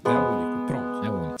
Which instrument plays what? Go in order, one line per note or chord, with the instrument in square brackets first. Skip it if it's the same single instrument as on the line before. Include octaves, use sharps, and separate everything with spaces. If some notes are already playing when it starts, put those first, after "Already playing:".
[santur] G#3 B3